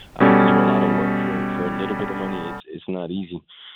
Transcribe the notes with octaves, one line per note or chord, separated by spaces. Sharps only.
B2 G3 C#4 A4